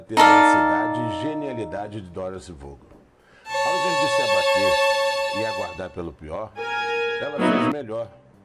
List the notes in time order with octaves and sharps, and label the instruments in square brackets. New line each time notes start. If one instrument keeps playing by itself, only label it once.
[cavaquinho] D#4 A4 D5 F5
[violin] C#5 A5
[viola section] A#4 G#5
F#3 A#3 B3 D#4 E4